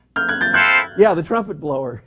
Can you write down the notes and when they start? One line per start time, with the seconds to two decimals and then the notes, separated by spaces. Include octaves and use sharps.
0.16 F6 G6
0.29 F#6 G#6
0.41 G6 A6
0.54 C4 E4 A4 C5 F5 F#6 G#6